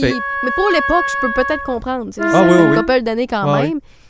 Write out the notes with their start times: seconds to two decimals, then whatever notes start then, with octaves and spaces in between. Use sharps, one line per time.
0.11 C#5
2.20 E4 F4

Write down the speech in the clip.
fait- Mais pour l'époque, je peux peut-être comprendre. Ah ça oui, fait oui, une oui. couple d'années quand même.